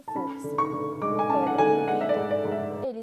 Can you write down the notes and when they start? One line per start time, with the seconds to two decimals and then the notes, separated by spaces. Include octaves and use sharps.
0.08 A5
0.15 C#4 B5
0.44 D3
0.58 C#6
0.73 D3
1.02 G#3 D6
1.19 G#5
1.30 C#4 A5
1.47 F#5
1.58 D3 G#5
1.87 G#3 F#5
2.01 E5
2.09 D5
2.16 G#2
2.31 D5
2.45 G#2
2.51 E5